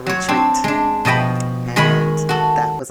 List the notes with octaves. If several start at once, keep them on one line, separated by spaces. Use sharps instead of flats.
F#3 C#5
C4 D4
G#3 D4
B2 F3 D#5 G5 B5
D#3 G#3 A#4 C#5 B5
F#4 A4